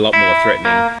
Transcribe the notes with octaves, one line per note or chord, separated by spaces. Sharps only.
E4
A#3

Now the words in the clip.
lot more threatening.